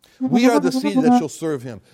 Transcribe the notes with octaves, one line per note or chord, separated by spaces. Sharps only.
C4
B3
C4
D4
C4
C4
D4
C4
B3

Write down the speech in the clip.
We are the seed that shall serve him.